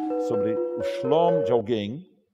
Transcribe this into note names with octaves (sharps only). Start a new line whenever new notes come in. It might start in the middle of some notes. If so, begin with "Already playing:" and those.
Already playing: D#4 F#5
B4
B4
F4
C#5
A#4
C#5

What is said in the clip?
sobre o shlom de alguém,